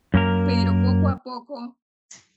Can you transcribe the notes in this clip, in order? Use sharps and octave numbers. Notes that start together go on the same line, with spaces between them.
F#2 A#3 A#4